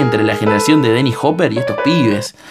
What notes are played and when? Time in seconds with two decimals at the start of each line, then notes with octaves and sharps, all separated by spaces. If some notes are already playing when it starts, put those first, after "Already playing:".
Already playing: G#4 A#4
0.46 A4 B4
1.56 C#5
1.67 D5
1.78 B4 C#5
2.11 C5